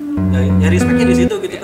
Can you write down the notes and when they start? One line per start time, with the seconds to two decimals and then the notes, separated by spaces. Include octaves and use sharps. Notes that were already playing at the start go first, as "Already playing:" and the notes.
Already playing: D4
0.17 F#2
0.50 F#2
0.80 E2 B3